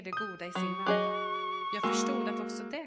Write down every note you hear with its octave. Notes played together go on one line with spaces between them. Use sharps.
D#6 G6
F#3 C#6
F#3 G#4 D#5 D6 F#6
G#3 A#3 F#4 E6